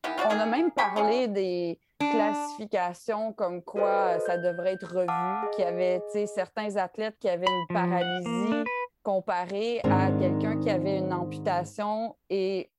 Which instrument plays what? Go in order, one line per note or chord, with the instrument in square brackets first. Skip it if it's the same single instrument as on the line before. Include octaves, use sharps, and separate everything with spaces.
[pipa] D#3 E3 B3 G4
F4 F#4 B4 D5
D#3 A#3 G#4
G#3 G4 B5 C#6
E3 C#4 G#4
[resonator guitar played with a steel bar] D4
[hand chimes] F#4 A4 B4 C5 D#5
G6
F5 F#5 A5 D6 E6 F6
G#4 D#5
[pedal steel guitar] B5
F3
F#5
A#3
D4
B4
[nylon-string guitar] G#2 D#3 G#3 C4 D4 A#4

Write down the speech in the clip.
On a même parlé des classifications comme quoi euh, ça devrait être revu, qu'il y avait certains athlètes qui avaient une paralysie comparée à quelqu'un qui avait une amputation et